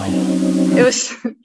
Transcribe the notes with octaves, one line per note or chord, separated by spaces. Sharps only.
F#3 C4 C#4 D#4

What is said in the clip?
know, and mm. it was